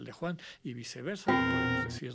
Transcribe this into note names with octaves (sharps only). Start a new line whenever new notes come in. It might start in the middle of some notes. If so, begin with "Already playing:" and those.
A#1 E2 C4 F4 A#4 G5